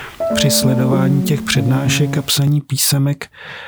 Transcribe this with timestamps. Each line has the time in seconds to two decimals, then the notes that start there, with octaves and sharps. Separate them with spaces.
0.20 E5
0.30 A3 D5
0.62 A3
0.92 F#3
1.23 A3
1.55 C#3
1.86 C#3